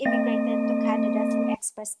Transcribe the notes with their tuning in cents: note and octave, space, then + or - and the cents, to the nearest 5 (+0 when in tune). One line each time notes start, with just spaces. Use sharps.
A3 +45 C4 +0 D#5 -30